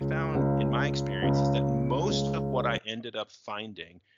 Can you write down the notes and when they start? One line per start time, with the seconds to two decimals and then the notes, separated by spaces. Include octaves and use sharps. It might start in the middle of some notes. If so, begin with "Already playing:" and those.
Already playing: C#2 C#3 G#3
0.35 C#2 C#3 G#3
1.22 C#2 C#3 G#3
2.09 C#2 C#3 G#3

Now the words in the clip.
found in my experience is that most of what I ended up finding